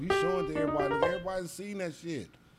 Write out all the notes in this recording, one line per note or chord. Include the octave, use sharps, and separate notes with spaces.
G4
D4
D#4
G4
A#4
C5